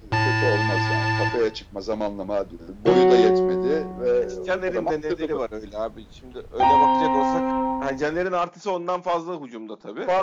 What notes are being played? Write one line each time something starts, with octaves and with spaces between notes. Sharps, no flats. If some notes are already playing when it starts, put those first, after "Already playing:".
A2 A5 A6
F#3 C#6
C4 G5 A#5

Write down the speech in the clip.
kötü olmaz yani. Kafaya çıkma zamanlama boyu da yetmedi ve Caner'in de nedeni var öyle abi. Şimdi öyle bakacak olsak yani Caner'in artısı ondan fazla hücumda tabii.